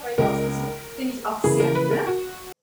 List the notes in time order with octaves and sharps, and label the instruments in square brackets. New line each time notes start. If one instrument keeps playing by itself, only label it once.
[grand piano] C#2 C#3 G#3 [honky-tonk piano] A#4
[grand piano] C#3 E3 A#3 [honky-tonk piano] G#4
[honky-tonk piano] A#4
B4
A#4
F#4